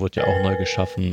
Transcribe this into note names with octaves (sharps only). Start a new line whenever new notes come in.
A#4 B4 G#5